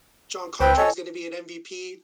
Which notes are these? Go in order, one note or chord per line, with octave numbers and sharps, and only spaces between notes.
C#2 C4 B4 C5 G5
A4 C#5 D#5 G#5